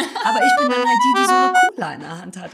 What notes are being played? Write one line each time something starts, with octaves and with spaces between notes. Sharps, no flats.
A5
F#5
D5
B3
A#5
B5
G4
F#4
F#5